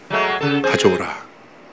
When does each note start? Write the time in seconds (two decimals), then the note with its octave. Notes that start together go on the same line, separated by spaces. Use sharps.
0.10 F#3 G#3 A3
0.41 C#3 A4
0.64 C4 G#4 C5